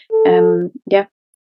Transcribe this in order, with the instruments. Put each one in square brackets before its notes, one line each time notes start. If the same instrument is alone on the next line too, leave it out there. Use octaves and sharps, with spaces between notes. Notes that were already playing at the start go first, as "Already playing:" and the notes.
[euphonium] A4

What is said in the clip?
ähm, ja,